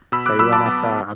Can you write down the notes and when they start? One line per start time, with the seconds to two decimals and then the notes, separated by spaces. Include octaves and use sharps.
0.12 B2 B5 E6
0.26 D6 F#6
0.39 F#3 B5 E6
0.52 A5 D6
0.66 B3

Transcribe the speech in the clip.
te ayuda más a,